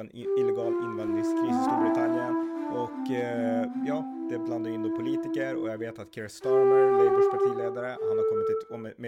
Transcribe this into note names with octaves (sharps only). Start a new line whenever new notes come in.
G4
F4
E4
B3
C4
D4
E4
D4
C4
B3
C4
E4
G4
A4